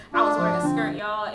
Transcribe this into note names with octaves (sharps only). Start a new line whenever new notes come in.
D4 F4
F3
D3 C4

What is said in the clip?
I was wearing a skirt, y'all.